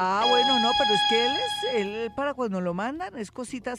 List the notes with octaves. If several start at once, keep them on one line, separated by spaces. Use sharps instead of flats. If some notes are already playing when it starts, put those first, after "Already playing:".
G#5 G#6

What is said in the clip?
Ah, bueno, no, pero es que él es, él para cuando lo mandan, es cositas